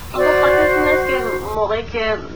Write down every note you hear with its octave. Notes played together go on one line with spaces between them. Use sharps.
F#4 C5 D5